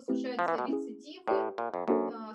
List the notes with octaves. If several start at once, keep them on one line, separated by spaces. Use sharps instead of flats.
A3 C4 E4 G4 B4
F3
E3
B2
C#4 E4 G#4
A2 G4 B4 D5 G5
A#2
F2
F#2 A#3 D4 F#4 A4 C5